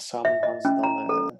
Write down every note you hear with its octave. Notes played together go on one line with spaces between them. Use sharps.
E5
D#5
C#4
A#5
A4